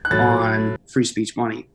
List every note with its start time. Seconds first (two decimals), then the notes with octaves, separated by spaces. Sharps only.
0.05 F#6
0.11 A2 F#3 A6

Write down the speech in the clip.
on free speech money.